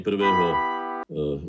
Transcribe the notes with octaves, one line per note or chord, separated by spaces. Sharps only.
B3 E4 G4 B5
B5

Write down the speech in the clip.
prvého